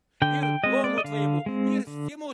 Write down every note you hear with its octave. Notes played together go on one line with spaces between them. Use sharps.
D3 G5
G5
G#3 C4 D#5
D5
D#5
D3 F5
G#3 C4
D3